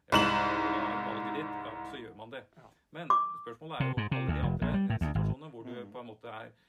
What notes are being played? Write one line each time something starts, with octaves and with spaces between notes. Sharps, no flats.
C2 G#2 E7 F#7
D6
C3
G#2
C3
D2
F1
A#1
G3
A2
D2
G#1